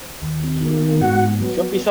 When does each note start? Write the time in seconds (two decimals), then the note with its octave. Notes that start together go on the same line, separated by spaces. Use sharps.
0.22 D#2
0.61 D#3 A#3
1.01 G#2 F#4 F#5
1.41 F#3 B3